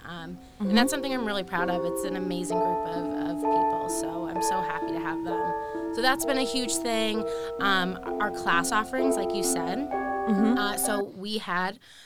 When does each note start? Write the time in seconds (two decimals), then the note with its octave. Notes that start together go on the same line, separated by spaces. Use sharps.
0.18 C4
0.65 E4 G4 C5
1.11 C4
1.58 E4 G4 C5
2.04 D4
2.50 A4 E5 A5
2.96 D4
3.42 A4 E5 A5
3.89 E4
4.36 A4 D5 A5
4.82 E4
5.28 A4 D5 A5
5.75 E4
6.21 A#4 E5 G5
6.67 E4
7.14 A#4 E5 G5
7.59 C4
8.06 F4 A4 E5 G5
8.52 C4
8.98 F4 A4 E5 G5
9.44 C4
9.91 G4 D5 G5
10.38 C4
10.83 D5 G5